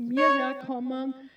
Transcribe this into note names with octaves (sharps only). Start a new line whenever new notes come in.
C#5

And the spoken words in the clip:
mir herkommen,